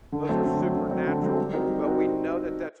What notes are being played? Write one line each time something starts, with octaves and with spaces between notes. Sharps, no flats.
D3
F#3 A3 C4
D3
F#3 A3 C4
D3
F#3 A3 C4
D3
F#3 A3 C4
G3
C4 D#4 F#4 A#4
G3
C4 D#4 F#4 A#4